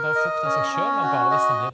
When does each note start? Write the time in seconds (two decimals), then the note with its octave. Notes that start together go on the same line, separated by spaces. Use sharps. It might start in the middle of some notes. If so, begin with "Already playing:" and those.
Already playing: A#4
0.15 D#5
0.45 C#4
0.73 C#4
1.02 F#4
1.31 D#5